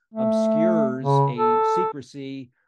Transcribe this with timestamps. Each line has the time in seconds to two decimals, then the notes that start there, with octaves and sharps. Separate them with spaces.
0.14 A3
1.01 C#3
1.37 A4